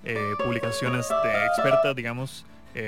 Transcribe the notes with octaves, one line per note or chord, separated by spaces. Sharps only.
D5
C#5
C#5
C#5 D#5
D5 E5
D#5 F5
D5 E5
E5